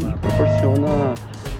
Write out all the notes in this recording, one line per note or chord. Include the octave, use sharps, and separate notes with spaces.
D#2 G#2 C#5 D#5 E5 A#5
A#2 G3